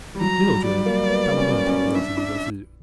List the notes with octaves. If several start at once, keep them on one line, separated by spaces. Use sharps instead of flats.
G3
F#3 A#5
G3
G3 D5
A#3
B3
C#4
C#4
D4 E5
D4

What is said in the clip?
其实我觉得大部分的讨论其实都是